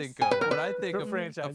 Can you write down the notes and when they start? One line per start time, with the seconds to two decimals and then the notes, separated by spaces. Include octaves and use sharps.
0.22 G#5
0.31 B4
0.41 A#4
0.51 B4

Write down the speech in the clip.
I think of. When I think For of franchise, a yeah.